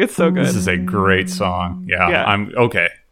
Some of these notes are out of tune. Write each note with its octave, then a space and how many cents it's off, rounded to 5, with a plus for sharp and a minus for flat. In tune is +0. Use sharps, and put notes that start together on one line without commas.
F#3 -25